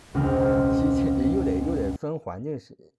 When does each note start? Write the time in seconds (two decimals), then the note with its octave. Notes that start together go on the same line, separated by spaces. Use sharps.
0.14 E1 C#2 C4 F#5 D#6 F6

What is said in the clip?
他其实又得又得分环境是